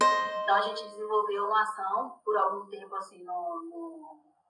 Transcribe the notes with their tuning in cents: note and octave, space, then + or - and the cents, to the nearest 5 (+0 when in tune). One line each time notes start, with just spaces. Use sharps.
C5 +0 D#5 +0